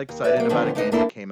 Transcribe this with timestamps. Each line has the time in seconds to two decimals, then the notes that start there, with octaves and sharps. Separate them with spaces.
0.09 D#2
0.24 E2 B4 D5 E5
0.36 F#3 A#3
0.49 D3 D#3 F3 B3 C#4
0.75 D2 G#3 D#4 B4 C5 D#5
0.92 A3 A#3 D4 E4 A4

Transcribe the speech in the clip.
excited about a game that came